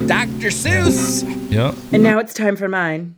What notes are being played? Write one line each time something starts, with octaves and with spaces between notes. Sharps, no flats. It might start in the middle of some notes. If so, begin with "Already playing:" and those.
Already playing: D2 C3 F#3 C4
B2 G3 C4 G4
C3 E3 G3 B3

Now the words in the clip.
Dr. Seuss. Yep. And now it's time for mine.